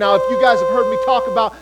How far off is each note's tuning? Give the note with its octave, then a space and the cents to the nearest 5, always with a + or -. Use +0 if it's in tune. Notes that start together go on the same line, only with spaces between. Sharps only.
C5 -10